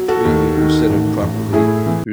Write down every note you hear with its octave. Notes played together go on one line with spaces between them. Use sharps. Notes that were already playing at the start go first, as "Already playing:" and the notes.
Already playing: F#3
F#4 A4
D#2
D#3
A1
A1
A2 E4 G#4
E3